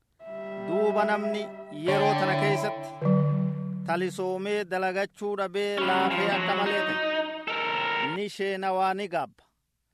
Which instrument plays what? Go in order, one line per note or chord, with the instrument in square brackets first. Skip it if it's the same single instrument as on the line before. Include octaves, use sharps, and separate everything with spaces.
[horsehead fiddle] G3 E5
[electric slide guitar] D3 [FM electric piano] C#5 G5 [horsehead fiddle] D5
[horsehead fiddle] E4
[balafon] D3 F#3
[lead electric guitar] G3 C#4
F3
F#3
D#4
A4 A#4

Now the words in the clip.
Duuba namni yeroo tana keeysatti talisoomee dalagachuu dhabee laafee akka malee ta'e ni sheenawaa ni gaabba.